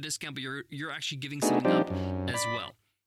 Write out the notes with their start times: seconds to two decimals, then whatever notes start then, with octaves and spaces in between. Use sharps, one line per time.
1.42 A3 B3 D4 D#4 F#4 G#4
1.65 F3 G3 C4 D4 D#4 G4
1.90 F#2
2.34 D5 B5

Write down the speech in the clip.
discount, but you're you're actually giving something up as well.